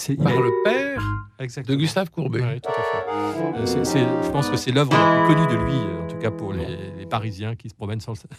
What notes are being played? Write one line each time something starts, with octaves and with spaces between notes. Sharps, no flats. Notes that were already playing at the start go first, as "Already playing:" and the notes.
G2 A#2 D3 E3 F3 G3
F#4 G4 A#4 B5 A#6
G#6
G#1 G#2 C6 F6
A4 A#4 C#5 D5 E5 F#5
G#2 G#4 A#4 F5 F#5
D3 E3 F3 E4
F2 B2 A#3 F#5
F3 C#4 D#4 G4
G#2 B3 B4 D5
E3 G#3 E4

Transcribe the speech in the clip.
par le père de Gustave Courbet. Oui, tout à fait. Euh, je pense que c'est l'œuvre la plus connue de lui, euh, en tout cas pour les, Parisiens qui se promènent sans le,